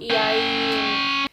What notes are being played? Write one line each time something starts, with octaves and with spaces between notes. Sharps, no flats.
C#4 G5